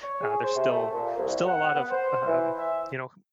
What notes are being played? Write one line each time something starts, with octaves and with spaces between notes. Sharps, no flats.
C#5
G#4
C5
C3
A3
A#2
C2
F#5
B3
C5
E3
E5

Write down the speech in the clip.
uh, there's still still a lot of um, you know